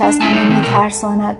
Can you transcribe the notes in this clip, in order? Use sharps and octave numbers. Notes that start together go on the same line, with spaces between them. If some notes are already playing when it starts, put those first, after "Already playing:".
D4
C#4 E4 E5 G#5 A5
D#4 A4 C#5
D#3 C4
B2 A3 A#4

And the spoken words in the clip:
از همه میترساند